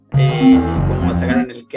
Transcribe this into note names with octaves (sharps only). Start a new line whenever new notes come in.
C#3
D#3
C4
E2
F#1
F2
F2
B3